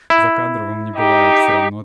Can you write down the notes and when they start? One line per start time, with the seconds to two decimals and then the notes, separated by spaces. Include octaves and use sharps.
0.10 E4
0.95 D#4 G4